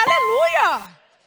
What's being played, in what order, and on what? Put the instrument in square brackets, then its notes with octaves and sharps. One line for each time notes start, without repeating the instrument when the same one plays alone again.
[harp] C6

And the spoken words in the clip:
Aleluia!